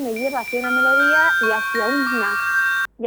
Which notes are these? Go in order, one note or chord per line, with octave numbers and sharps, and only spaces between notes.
D7
D7
F6
G6
C#6
A#6
D6
G6